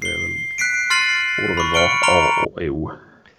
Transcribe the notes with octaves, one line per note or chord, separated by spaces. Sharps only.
C7 G7
F#6 B6 C7 D7
C6 F6 A6 C7 D#7 F#7
B5 C#6
F6 C#7 D7 G7
A#5 C6 F6 D7 F7 G7